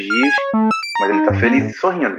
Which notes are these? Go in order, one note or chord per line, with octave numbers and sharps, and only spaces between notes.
F6
G#5
C#5
A3
E6
D7
A#5
D#4
G2
A#3
A2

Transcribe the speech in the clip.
dias, mas ele tá feliz e sorrindo.